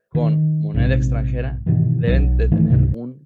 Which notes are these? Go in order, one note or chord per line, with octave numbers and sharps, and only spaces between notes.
D#3
A#1 G#2 C3
G#2 B2 D#3 E3
B1 F#3
G#2 D#3 E3 A3
C#2 G#2 C3